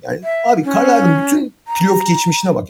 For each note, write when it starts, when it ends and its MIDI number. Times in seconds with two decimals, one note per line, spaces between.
0.24 0.51 76
0.64 1.34 61
1.68 2.41 82